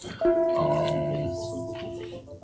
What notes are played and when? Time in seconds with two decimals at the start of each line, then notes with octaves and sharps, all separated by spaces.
0.21 F4 E5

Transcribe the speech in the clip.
Um,